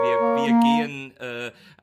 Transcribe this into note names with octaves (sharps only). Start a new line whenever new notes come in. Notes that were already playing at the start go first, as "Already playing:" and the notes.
Already playing: A#4 C#5
A#3
A#3